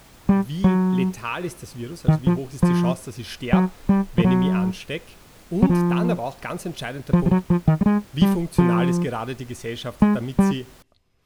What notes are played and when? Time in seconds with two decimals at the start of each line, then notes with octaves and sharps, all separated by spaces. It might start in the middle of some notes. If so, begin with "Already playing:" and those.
0.29 G3
0.64 F#3
2.08 D#3
2.27 F3
2.63 F3
3.53 F#3
3.89 G3
4.18 F3
4.25 F#3
5.62 F#3
5.69 F3
7.13 F3
7.26 F3
7.31 F#3
7.50 F3
7.68 D#3
7.81 G3
7.86 G#3
8.22 G3
8.58 F3
10.02 G#3
10.39 G3